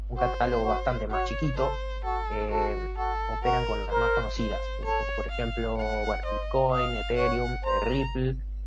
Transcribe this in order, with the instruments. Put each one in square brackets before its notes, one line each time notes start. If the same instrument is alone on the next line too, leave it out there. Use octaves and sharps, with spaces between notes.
[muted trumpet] F#4 [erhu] C5
[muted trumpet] F#4
[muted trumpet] F#4 [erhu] C#5
[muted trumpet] A4 [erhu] C5
[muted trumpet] F#4 [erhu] A4
[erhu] F#4 [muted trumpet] A4
[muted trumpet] F#4 [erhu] A4
[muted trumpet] F#4 [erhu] A#4
[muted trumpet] A#4 [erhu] C5
[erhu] C5
[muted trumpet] A4 [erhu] C#5
[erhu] F5
F#5
[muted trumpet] C5 [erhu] D#5
[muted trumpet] D#5 [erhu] F5
[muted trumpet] C#5 [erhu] F#5
[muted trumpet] C5 [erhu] A#5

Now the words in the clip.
catálogo bastante más chiquito, eh, operan con las más conocidas, como por ejemplo, bueno, Bitcoin, Ethereum, Ripple,